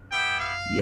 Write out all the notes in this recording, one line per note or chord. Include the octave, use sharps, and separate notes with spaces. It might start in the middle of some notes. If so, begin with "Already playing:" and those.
B3 E4 G4 G5
F5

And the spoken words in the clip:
Y